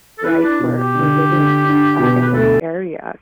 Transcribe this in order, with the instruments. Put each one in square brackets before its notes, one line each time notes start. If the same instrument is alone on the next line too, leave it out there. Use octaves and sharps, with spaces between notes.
[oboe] A4
[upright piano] E4 [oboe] B4
[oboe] D4
[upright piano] B2
[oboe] G4
[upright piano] D3
D3
D4
B2
[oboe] B4
[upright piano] D2 [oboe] A4